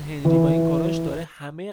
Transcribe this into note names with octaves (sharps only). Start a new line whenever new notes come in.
E3